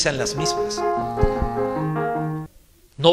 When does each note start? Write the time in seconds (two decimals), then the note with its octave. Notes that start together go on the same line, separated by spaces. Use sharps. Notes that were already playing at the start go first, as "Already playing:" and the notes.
0.18 G#3
0.38 F4 G#4
0.57 G#3
0.77 F4 G#4
0.97 A#2
1.17 G#3 C4 G#4
1.36 A#2
1.55 G#3 C4 G#4
1.76 D#3
1.96 A#3 G#4
2.15 D#3